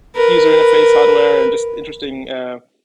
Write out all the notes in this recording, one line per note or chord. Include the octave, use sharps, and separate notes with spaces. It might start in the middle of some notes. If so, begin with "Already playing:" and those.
A#4 B4